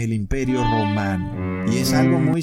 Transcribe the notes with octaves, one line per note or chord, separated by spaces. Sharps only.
D4
F#2
C3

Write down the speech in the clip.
el imperio romano. Y es algo muy